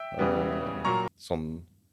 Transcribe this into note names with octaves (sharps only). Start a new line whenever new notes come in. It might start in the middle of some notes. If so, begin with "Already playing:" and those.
Already playing: E5 G5
C#3 E3 G3 B3
A#2 F#3 A#3 A#5 C#6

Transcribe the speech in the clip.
Eh, sånn,